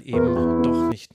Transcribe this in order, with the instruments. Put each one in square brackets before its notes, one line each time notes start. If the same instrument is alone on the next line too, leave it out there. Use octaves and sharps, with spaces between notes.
[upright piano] E2 [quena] A#4
[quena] F4
[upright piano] E2
[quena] E4
[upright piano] B3